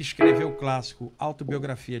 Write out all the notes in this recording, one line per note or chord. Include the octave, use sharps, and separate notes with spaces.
E4 G#4 B4